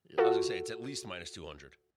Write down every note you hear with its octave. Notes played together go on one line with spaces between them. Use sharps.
F4 F#4 A4